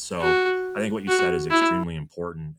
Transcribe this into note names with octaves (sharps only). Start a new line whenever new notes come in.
F#4
F#4
E4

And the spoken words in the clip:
So I think what you said is extremely important.